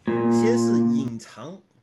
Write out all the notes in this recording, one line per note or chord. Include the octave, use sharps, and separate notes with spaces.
A#2